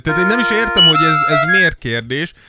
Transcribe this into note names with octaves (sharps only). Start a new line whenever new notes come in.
F4 A#4
F#7
F5 E6
E5
G#6